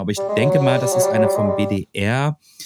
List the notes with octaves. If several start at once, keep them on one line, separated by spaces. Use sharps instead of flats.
G3
G#3
F#3
F#3
F#3
G3
G3
F#3
G3
F#3
G3
G#3
G3